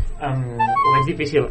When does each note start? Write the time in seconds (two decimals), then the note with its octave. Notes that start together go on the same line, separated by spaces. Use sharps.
0.59 A5
0.68 G5
0.76 C#6
0.84 C6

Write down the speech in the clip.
um, ho veig difícil.